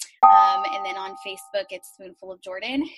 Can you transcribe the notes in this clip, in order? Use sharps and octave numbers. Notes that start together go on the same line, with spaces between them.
G5 A5 D#6